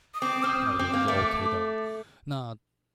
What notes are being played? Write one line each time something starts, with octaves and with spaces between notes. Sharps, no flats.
D#6
C4 D6
C4 D#6 F6
D6
C4
A#3
A3